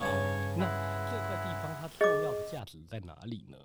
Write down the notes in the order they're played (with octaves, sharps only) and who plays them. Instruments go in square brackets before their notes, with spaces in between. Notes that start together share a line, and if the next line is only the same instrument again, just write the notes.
[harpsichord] G2 C#3 A5 [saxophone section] D#4 C#5
[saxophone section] G#3 E4 F#5
[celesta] G#4 [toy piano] D#5 D6